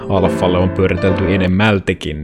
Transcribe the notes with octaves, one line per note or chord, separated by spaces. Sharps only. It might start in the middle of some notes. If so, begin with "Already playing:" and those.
Already playing: A2 G3 C4
B4
F#2 E3 A3 C5
D5
F#2 F#3 B3 D4 C5